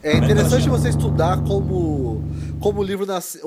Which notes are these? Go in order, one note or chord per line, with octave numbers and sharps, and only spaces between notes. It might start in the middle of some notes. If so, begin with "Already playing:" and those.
D#2 G#2 D3 A#3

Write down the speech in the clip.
É interessante Latina. você estudar como, como o livro nasceu.